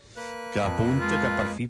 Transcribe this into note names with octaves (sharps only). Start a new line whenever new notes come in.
A#3 B4 F#6
F2
G#3 F4